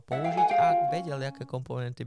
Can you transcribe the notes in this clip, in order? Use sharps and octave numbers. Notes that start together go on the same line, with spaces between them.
E4 E5 F#5
F5 G5
A4
F#5 G#5
G#4 F5 G5
F4
C#4
C#4